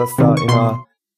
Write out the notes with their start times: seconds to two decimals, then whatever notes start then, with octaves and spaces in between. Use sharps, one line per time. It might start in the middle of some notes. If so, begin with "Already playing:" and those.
Already playing: B5
0.18 C3 D#3
0.37 C#6
0.48 B2 C6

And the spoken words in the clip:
dass da einer